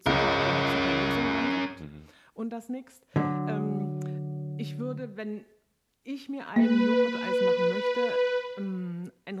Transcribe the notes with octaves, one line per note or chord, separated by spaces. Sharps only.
C#2 C#4 A#4
D3 F#3
A#3 B4